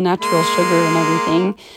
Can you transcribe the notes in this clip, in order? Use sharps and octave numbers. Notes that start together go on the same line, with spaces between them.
G#3 A#3 C6